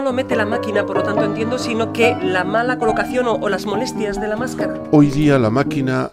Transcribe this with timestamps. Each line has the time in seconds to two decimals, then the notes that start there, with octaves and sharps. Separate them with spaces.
0.10 G2
0.31 G2 C5 D5
0.52 G2 B4 C#5
0.74 G2 A#4 C5
0.95 G#1 C#5 D#5
1.17 D#3 D5 E5
1.37 G2
1.60 G#1
1.81 G#1
2.02 G2 E5 F#5
2.23 D#3
2.45 D#3
2.66 D#3
2.81 F#5
2.87 D#2 F5 G5
3.09 D#3
3.31 D#2
3.52 G3
3.73 D#2 G5 A5
3.95 G3
4.16 G3 F#5 G#5
4.38 D#2
4.59 D#3 C#5 D#5
4.80 D#2
5.02 G3
5.23 D#2
5.45 D#2
5.66 D#3